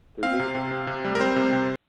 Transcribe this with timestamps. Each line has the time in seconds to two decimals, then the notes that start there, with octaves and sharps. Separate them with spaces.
0.23 C4 F5
0.39 C3
0.55 C3
0.71 C4
0.87 C3
1.04 G3
1.15 A#4
1.20 C4 C5
1.36 C3
1.52 C3